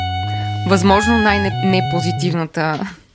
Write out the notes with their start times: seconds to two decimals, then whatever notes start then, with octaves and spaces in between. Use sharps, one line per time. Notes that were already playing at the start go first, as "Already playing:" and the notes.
Already playing: F#2 F#5
0.24 G#2
0.89 E2 G#5
1.03 E2
1.29 E2
1.37 F#2
1.45 A2
1.53 B2 F#5
1.69 B2
1.85 C#3
2.01 A2
2.17 C#3